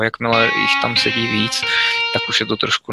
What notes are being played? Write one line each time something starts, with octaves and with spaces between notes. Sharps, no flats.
C#4
C4
A#4